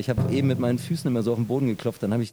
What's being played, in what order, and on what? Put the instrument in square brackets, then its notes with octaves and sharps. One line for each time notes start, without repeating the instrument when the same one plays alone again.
[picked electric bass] G#2 C3 F3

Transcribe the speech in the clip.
Ich habe eben mit meinen Füßen immer so auf den Boden geklopft, dann habe ich